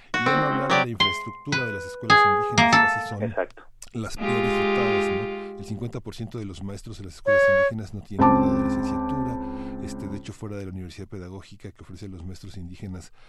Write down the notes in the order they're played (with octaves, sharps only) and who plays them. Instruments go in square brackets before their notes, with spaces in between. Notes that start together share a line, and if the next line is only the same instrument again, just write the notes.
[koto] F#4
C4
F#3 G4 D5
[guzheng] C6
B4
G#4
A#3
A4
[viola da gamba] G#3 F4 G4
[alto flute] C#5
[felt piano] C#2 C4 C5 A5 D6